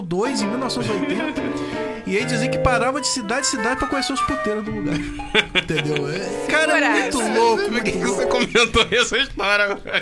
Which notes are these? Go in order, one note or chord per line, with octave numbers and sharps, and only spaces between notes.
A3 C#4 E4 F4 A5
C#2 G3 A#4 D5 B5
F3 F#3 C#4 D#4 C5
E4 A#4
B2 D3 C#4 D4
A#3 D#4 A4
C3 D#3 F5
B5
E4
C5
A4
D#6
F#5
D6
D#5
D4
G#5
A#3 D4 F#4 A#4
C#3 B3 D4 A#4
D4
F2 A2 F4
C3 D#3 C4 G4 A4
A3 F#4 G#4 C#5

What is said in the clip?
2, em 1980. E aí dizia que parava de cidade em cidade pra conhecer os puteiros do lugar. Entendeu? É, cara, é muito louco, Por que muito que louco. você comentou essa história?